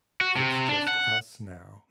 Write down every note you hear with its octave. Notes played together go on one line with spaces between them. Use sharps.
F#4
C3
D4
F#5